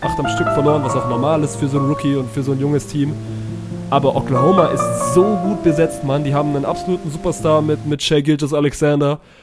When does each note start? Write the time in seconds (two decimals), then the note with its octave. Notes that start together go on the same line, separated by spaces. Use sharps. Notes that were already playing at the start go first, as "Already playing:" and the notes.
0.02 E3 A5 A6
0.24 A2 F5 F6
0.38 F6
0.45 G3 E5 E6
0.68 A2 D5 D6
0.83 A#5
0.89 E3 C#5 C#6
1.11 A2 A#4 A#5
1.32 G3
1.54 A2
1.76 G3 C#5 C#6
1.97 G3
2.19 A2
2.41 A2
2.63 G3
2.84 G3
3.06 A2
3.28 A2
3.49 F3
3.71 F3
3.93 A#2
4.14 A#2
4.35 F3 C#5 C#6
4.57 F3 D5 D6
4.79 A#2 D5 D6
5.01 A#2 C#5 C#6
5.23 G3 F4 F5
5.44 G3 E4 E5
5.55 E5
5.66 C#3 D5
5.87 C#3
6.09 G3 D5
6.30 G3
6.38 F4 F5
6.52 C#3
6.67 F4 F5
6.74 C#3
6.95 G3
7.17 G3
7.39 A2
7.61 A2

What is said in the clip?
acht am Stück verloren, was auch normal ist für so einen Rookie und für so ein junges Team. Aber Oklahoma ist so gut besetzt, Mann. Die haben einen absoluten Superstar mit, mit Shea Gilgis Alexander.